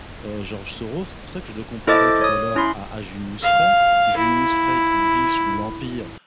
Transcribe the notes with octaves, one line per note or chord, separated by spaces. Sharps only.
E4 A4 C5 D#5 D6 A6
C#5 D#6
C#4 E4 B5 C6
F5
E4